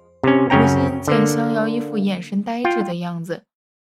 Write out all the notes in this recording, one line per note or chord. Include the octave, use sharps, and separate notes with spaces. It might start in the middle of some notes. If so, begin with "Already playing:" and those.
C3 C#4
F#2 C#3 C#4 G5 A#5
D3 A#3
F4 G5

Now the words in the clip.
吴心见逍遥一副眼神呆滞的样子，